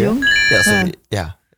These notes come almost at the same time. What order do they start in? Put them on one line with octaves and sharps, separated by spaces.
G#6 F#7 A6 D7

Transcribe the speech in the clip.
jong. Ja, ja,